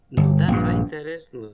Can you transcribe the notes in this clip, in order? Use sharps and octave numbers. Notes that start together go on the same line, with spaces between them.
G1
A#1 G2